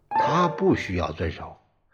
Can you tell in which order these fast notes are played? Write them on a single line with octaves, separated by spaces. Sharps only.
G#5 A5 C5 D5 A#4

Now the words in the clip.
他不需要遵守。